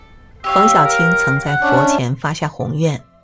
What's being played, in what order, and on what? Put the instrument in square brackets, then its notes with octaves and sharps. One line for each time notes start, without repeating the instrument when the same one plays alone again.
[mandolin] G4 C#5 F5 [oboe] E6
[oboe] A#4
F#5
[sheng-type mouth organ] C#4 D4 [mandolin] D5 E5